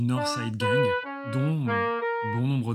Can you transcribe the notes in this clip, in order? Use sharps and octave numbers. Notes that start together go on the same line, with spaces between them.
D4
B4
C#4
A#3
A#4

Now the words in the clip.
Northside Gang, dont euh, bon nombre